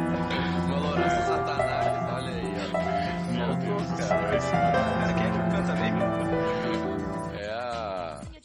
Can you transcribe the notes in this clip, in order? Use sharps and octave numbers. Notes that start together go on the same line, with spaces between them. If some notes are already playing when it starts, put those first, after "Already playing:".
Already playing: F2 E3 B3
E3
F2
F2
E3
E2 F4
B2
G4
B2
B2 E5
F5
B2 E5
E2
F3
G2
F3
E5
G2 F5
F3
F3
C3
E3
E2
E2 E5
C3 D5
E2 F5
A2 C5
F3
A2
F3
F3
A2
E3 D5
E3
B4
E3
E3 E4
G2
E3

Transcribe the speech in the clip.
uma louraça satanás, olha aí, ó. Meu Faltou, Deus do céu, esse mano. Ai, Cara, quem é que canta mesmo? É a...